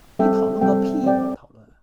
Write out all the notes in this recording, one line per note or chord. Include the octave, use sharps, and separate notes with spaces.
G3 C4 A4 E5 G5
G3 C4 A4 E5 G5
C4 G4 D5 G5